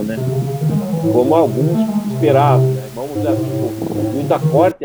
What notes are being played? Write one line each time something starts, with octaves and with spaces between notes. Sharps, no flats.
C3
C#3
C#3
D#3
G#3
F#3
E3
A2
A2
C3
D#3
A3
G#3
C3
A2
C3
G#2
A2
C3
A2
G#2
A2
C#3
D#3
A2